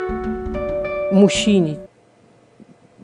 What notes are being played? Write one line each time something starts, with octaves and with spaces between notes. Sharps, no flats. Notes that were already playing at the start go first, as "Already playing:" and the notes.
Already playing: F#4 A4
A3
A3
D4
B3 D5
E4
D5
A3
F#3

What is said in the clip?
мужчине